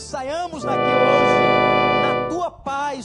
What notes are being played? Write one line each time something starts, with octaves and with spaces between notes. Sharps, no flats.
G#1 B2 B4 D5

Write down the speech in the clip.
saiamos daqui hoje na tua paz,